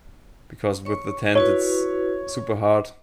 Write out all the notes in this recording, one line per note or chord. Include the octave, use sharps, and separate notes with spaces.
C#5 C#6
E4 F#4 B4 C#5